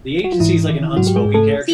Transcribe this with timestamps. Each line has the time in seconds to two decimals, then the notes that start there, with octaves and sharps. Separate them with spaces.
0.24 F#4
0.32 F4
0.40 G#2 E3 E4
0.69 D#3
0.96 G#2 F#3 F#4
1.07 G4
1.16 G#3 G#4
1.25 G#2
1.34 A3 A4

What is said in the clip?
The agency is like an unspoken character.